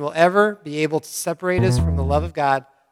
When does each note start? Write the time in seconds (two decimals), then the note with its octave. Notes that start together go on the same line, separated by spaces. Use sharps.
1.58 A#2
1.68 B2
1.78 E2